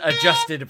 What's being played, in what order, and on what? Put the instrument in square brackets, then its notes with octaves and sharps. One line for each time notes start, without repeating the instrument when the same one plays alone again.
[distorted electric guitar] A#4